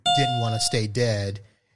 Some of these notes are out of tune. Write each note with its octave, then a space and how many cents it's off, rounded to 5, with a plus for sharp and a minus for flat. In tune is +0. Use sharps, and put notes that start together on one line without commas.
F5 +25